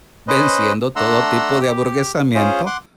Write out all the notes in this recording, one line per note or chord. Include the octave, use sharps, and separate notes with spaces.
C#4 B4 C5 D#5
A3 D4 F#5 A#5 C6 E6
G4
C#4 F4 G#4 C5
F#5 C6 D6